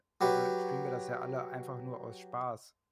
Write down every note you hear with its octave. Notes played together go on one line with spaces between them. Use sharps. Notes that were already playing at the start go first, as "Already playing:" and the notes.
F#3 G4 B4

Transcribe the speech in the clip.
also spielen wir das ja alle einfach nur aus Spaß.